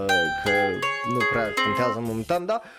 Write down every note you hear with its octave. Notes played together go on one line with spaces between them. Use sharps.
G5
G#4
C#5
G#4
C4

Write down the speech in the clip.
că nu prea contează momentan, dar